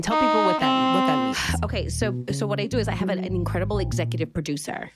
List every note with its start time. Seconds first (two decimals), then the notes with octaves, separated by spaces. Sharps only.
0.10 D#4
0.60 C4
1.49 E2
1.68 D#1
2.01 B2
2.30 C#3
2.72 A1
3.01 F#3
3.28 G#1
3.73 A#1
3.92 A#2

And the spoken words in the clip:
Tell people what that what that means. Okay, so so what I do is I have an, an incredible executive producer.